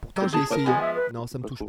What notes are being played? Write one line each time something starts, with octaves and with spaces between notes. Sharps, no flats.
F#3 C4
G#4 A5
A#4
F3 G#3 B3 G#5
E5
B4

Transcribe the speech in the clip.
Pourtant, j'ai essayé. hein. Non, ça me Pas touche trop.